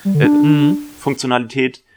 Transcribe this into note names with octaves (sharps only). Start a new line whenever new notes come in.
G3
D3
D4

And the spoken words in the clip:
äh, mhm. Funktionalität